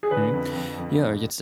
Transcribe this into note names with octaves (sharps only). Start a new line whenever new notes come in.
G#4
D3 B4
F2
F2
F2
F2